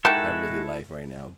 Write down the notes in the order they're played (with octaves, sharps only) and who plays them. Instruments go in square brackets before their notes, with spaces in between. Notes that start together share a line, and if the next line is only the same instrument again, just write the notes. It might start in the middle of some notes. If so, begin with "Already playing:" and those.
[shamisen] D#3 A#3 G4 [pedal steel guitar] G#3 F#4 F#5 [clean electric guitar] E4 A4